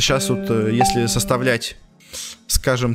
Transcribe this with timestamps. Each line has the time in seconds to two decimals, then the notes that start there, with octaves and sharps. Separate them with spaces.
0.08 G3
0.81 G5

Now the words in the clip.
сейчас вот, э, если составлять скажем,